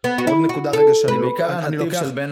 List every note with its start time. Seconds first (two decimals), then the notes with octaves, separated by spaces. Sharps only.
0.04 B3
0.18 F#4
0.27 E4
0.49 F#4
0.73 A4
1.08 B4